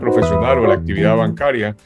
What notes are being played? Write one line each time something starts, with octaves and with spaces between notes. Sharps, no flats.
D#4 F#4 B4 C5
E2 B4 E5 B5 D#6
F4 F#4 C#5 D5 C6
E2
E3 A3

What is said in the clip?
profesional o la actividad bancaria,